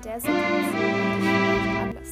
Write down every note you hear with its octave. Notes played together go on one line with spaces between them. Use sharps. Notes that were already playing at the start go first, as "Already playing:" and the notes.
A2 G3 C4 D4 F4
E4 G4
E4 G4